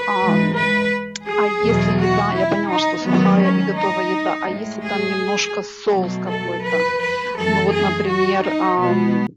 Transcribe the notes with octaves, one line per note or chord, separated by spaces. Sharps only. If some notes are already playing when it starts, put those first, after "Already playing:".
Already playing: B4
G#2 E3 G#3
B4
G#4
E2 B2 F#3 A3
F#4
E4
D#4
G#2 D#3 F#3 A3 B3
C#4
D#4
A2 G#3
G#4
B2 F#3 A3
A4
B4
B4
F#2 E3 A3 A4
G#4
F#4
D#4
B2 G#3 B3